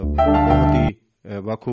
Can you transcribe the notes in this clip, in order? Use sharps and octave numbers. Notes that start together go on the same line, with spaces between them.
D2
E5 G5
D3 G3 D4
F5 A5
D2 E5 G5
E5